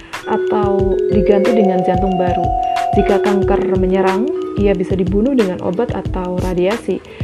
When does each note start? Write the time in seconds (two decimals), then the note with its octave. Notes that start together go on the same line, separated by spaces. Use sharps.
0.23 F#4
0.92 G#4
1.09 C5
1.26 C#5
1.44 F5
1.60 F#5
2.07 F5
2.29 F#5
2.64 F5
2.99 F#4
4.36 D#4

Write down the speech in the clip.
atau diganti dengan jantung baru. Jika kanker menyerang, ia bisa dibunuh dengan obat atau radiasi.